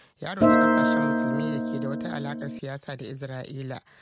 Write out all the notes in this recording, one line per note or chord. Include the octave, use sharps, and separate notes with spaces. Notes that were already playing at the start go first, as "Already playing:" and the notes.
A#3 D#4 C5 E5